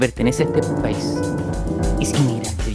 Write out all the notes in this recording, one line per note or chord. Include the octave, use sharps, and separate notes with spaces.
G#1 A4
F#2 D3 F3 A#4
G#1 B4
F#2 D3 F3
G#1
F#2 D3 F3
G#1 B4
F#2 D3 F3
A1
G#2 E3 G3
A1 B4
G#2 E3 G3
A1
E3 G3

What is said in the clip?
pertenece a este país. Es inmigrante.